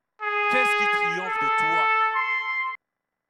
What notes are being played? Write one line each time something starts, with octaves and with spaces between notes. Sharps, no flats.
G#4
A4
C6